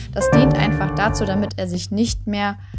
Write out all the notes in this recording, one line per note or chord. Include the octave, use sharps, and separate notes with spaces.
C5
D#2 D3 D5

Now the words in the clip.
Das dient einfach dazu, damit er sich nicht mehr